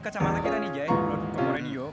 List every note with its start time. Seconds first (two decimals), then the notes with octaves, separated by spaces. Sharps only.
0.20 E1 A1 E2
0.43 C#4 F4 G#4 C#5
0.88 D#1 G#2 E3 F4 A#5 C#6
1.38 C3 C#4 F4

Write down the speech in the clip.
kacamata kita nih Jay, menurut Koko Radio,